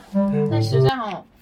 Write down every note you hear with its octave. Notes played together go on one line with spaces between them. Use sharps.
G3
D3
A2
C3